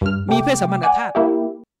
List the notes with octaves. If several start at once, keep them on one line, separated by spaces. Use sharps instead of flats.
G2 F6
C3 A3 G5 D6
D5 F#5 G#5
A#3 E4 G4